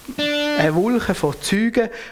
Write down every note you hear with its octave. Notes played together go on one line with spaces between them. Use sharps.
D4